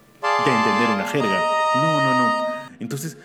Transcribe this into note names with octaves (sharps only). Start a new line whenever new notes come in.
G#4 D5 F5 A5 C6
D#5 A#5